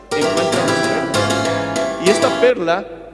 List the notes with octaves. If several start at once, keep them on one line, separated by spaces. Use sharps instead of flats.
G4 A#4
G2 E3 G4 A#4
G4 A#4
F2 C#3 E3 F4 G#4
E4 G4
F2 C#3 E3
G#2 E3 C#4 F4
C#4 F4
G#2 E3
G2 E3
G2 E3 E4 G4
C#4 F4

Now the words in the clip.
encuentran las perlas. Y esta perla